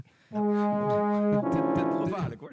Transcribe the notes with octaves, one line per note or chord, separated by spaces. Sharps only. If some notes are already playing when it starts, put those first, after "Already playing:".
G#3
A1 F3 C#4 D4 E4